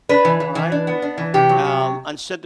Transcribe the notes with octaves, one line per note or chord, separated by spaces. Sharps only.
D4 B4
E3
E3
E3
D4
B3
D4
E3
C3 G4
F#3
C3
F#3